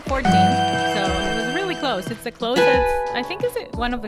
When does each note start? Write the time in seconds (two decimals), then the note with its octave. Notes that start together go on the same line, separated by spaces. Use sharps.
0.25 G2 E3 F3 G3 F#5 G6
2.56 B4 G#5 A5 B5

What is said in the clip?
14, so it was really close. It's the closest, I think, it's one of the